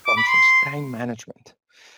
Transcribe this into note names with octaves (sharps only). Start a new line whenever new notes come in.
D6
B5
C6